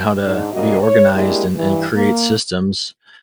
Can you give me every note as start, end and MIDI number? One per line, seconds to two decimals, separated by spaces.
0.23 0.51 44
0.23 0.51 62
0.53 0.78 42
0.53 0.78 48
0.53 0.78 55
0.53 0.78 58
0.53 0.78 66
0.53 0.78 75
0.82 1.08 73
1.15 1.44 55
1.15 1.44 56
1.15 1.44 58
1.15 1.44 62
1.15 1.44 64
1.15 1.44 67
1.57 1.87 43
1.57 1.87 52
1.94 2.34 58